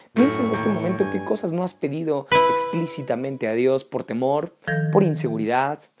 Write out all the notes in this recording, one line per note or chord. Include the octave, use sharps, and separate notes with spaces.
F#2 A2 A3 C#6
D#2
G2 G#5
E4 B4
D#3 F3 A4 G6 A#6